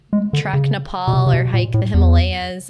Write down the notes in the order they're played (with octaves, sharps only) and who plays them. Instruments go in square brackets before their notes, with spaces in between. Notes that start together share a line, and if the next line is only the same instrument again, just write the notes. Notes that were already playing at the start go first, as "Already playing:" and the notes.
[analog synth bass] G#3
D3
C#3
B2
C3
C3
B2
A#2
A2
E2